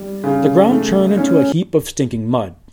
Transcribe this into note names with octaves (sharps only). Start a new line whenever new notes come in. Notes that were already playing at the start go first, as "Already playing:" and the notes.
Already playing: G3
C#3
A3
C#4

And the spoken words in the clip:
The ground churned into a heap of stinking mud,